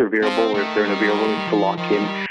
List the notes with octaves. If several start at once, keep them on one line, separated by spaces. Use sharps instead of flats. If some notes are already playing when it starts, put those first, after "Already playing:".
F3 C4
D#3 A3
D#3 G3
A3
G3
F3
D#3 F3
G3
F3
G3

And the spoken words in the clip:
or variable, or if they're in a variable to lock in,